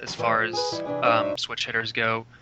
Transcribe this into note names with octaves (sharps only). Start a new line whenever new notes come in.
D#3 E3 G3 A3
F3
G#4 B4
E3 G3 E4 D#5
C3 E3 D4 G#4
F#3 D4 D#4 C5 E5